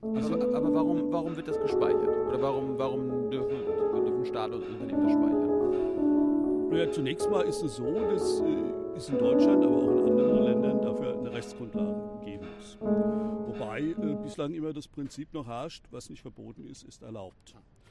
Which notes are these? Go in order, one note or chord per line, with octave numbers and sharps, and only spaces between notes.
A3
B3
D4
A4
G#4
F#4
A4
G#4
A4
G#4
G#4
G#4
G#4
G#4
A4
G#4
F#4
C#4
D4
E4
G#4
G#4
F#4
E4
D4
E4
F#4
G#4
G#4
A4
A4
A4
G#4
F#4
E4
B3
C#4
D4
E4
F#4
G#4
G#4
F#4
A3
B3
G#3
A3
G#3
G#3
A3
G#3
G#3